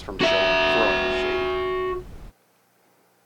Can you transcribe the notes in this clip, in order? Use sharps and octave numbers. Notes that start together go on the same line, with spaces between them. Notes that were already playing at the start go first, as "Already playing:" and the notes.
F#4 E5